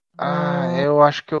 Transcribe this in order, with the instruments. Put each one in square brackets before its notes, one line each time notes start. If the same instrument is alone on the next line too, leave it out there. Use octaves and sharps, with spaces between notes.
[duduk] F3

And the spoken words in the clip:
Ah, eu acho que eu.